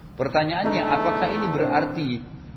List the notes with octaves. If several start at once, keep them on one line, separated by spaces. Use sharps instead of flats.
E2 A3 D4 D#4 A#5
A2 C4 D4 C5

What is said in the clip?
Pertanyaannya, apakah ini berarti